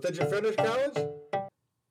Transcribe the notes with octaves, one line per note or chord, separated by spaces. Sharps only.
D3 F5
G3 D4 F5
D3
G3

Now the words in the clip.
Did you finish college?